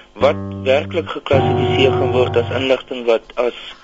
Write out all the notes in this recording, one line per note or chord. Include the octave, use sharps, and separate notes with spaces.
G2
G1 A#2 D#3 F#4 G5